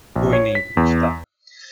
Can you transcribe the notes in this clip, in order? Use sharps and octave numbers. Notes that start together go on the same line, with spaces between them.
A#1
C#5
B6
E2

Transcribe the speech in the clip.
कोई नहीं पूछता।